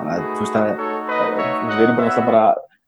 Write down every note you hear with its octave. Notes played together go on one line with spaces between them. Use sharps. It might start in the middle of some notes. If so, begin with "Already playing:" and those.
Already playing: A3 D#4 F#4
G#4 B4
A3 D#4 F#4 A4 C#5
B4 D#5
C#5 E5
D#5 F#5
B3 F#4 C#5 E5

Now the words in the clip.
Þannig að, þú veist, það, er- þú veist, við erum bara alltaf bara